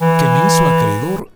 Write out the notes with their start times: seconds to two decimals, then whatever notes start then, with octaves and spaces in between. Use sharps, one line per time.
0.01 E3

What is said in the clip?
que me hizo acreedor